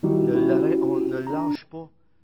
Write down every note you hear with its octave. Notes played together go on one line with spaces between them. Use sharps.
D#3 G3 D#4 E4 F#4 G4
C#4 E4 F#4 G4
D4 A#5